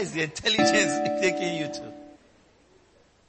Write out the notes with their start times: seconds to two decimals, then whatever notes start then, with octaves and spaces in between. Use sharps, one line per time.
0.59 A3 D4 E4 D5 F#5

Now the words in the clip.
is the intelligence taking you to?